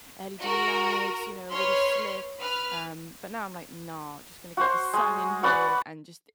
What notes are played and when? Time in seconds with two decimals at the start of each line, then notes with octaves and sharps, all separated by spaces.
0.42 F#4 A#4
1.52 B4 C#5 C6 F6
2.39 B4 F6
4.57 F#4 C5
4.93 G#3
5.43 F#4 B4 D5 F#5